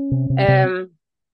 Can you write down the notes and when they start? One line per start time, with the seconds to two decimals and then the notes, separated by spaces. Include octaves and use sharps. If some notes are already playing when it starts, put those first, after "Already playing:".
Already playing: C#4
0.11 C3
0.30 C3
0.48 C3 C4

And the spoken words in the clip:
euh,